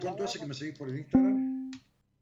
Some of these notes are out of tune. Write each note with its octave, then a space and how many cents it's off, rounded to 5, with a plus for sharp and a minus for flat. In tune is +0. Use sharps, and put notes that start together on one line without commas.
C4 +5